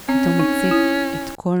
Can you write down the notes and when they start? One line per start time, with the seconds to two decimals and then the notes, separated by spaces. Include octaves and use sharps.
0.08 C4 C#4
0.40 D#4
0.71 E4